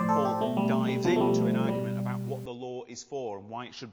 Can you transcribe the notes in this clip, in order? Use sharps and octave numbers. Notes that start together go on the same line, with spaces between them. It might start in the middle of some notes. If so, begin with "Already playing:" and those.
Already playing: A2 F3 C5 D5
A4
G4
B2 A3
G3
G3
B2 F3
A3
G3
B2 G3